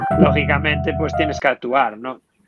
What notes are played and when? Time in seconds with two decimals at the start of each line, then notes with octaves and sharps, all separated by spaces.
0.01 G5
0.11 E2 C3 D#3 G3 E5 F#5
1.13 D#5 F5